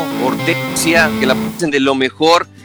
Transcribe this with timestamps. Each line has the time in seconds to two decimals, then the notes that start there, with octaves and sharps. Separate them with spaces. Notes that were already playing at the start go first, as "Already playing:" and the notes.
Already playing: C#4
0.11 E3 A3
0.39 C3 C4
0.68 D#3 F#3
0.95 G#2 A3
1.24 D#3 F#3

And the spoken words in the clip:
Hortensia, que la pasen de lo mejor